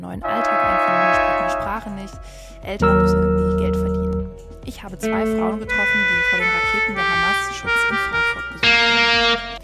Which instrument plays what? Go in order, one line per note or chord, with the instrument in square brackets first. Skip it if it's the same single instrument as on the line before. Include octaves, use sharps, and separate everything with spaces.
[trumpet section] D#4 F4 C#5 E5 G#5
[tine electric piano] D#2 F#3 A#4 E6
[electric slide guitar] A3
[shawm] B4
A4
G4
A#4
G4
A#4
[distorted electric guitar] A#3